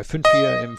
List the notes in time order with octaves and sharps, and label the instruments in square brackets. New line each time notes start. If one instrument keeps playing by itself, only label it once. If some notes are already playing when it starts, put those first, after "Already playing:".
[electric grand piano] D#5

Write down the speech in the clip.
5-4 im